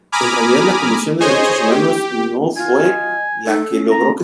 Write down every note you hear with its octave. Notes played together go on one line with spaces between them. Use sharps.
G#5 A#5 B5 D6 D#6 F6
G#4 C5 C#5 D#5 G#5
G4
F4 G#5
D#5
D#4 A4
C#4
A#5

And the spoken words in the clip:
en realidad la Comisión de Derechos Humanos no fue la que logró que